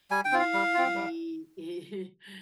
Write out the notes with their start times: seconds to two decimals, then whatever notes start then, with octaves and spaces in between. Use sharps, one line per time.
0.11 G3 G#5
0.25 G5
0.32 C4 F4
0.39 F5
0.54 G3
0.74 C4 F4
0.96 G3